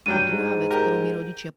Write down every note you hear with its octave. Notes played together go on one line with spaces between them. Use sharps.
G2 F#3 G5 D#7
G#2
G4 A#4